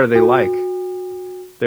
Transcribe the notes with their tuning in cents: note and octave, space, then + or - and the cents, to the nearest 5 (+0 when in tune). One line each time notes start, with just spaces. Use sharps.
F#4 -20 G5 +45 D#6 -40